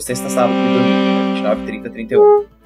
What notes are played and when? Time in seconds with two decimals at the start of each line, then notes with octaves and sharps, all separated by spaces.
0.11 G3 C4
2.13 G#4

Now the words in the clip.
sexta, sábado e domingo, né? 29, 30, 31.